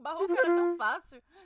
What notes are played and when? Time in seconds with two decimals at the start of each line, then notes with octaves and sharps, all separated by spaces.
0.19 G4
0.28 F4
0.37 C5
0.45 F4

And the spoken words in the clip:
Barroco era tão fácil.